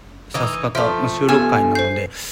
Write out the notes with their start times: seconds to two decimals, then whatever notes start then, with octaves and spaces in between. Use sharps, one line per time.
0.34 E3 D#4
0.75 F3 A3 E5
1.29 B3 G4 G#5 E6 F6
1.75 C5 G6 C7